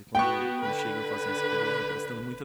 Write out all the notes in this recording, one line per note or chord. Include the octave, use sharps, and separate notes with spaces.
B3 F#4 G5 C#6
D3 B4